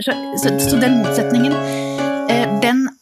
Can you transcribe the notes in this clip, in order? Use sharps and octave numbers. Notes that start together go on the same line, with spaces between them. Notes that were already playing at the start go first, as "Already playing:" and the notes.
C#4 G#5 B5
C#3
A5
G#5
G#3 F#5
E5 G#5
C#3 D5 F#5
C#3 F#5
C#5 E5
C#4
C#4 D5 F#5
C#3 E5 G#5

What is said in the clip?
Så, så, så den motsetningen, eh, den